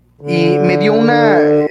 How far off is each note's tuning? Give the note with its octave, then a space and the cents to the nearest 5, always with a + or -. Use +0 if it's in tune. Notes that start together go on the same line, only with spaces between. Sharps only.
D3 -15
D3 +25